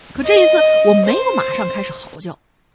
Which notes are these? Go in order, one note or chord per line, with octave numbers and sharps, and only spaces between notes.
D#5
C5